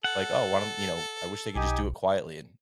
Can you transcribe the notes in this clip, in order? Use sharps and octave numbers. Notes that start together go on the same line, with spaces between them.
A4 F#5
B1 D#4 G4 G#5